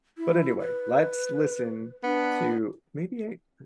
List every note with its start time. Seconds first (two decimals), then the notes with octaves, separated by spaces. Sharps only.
0.18 E4
0.60 B4
2.03 B3 D4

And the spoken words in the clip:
But anyway, let's listen to maybe I